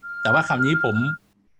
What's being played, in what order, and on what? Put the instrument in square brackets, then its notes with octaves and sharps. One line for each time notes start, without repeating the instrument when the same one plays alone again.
[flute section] F6